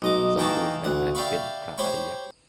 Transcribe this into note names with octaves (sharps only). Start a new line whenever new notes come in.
B1 D#5 D6
D#3 E3 A#3 G4 A5 C#6
D2 F#5
G4 D5 E5 F5 B5 C#6
G4 C5 C#5 B5 C#6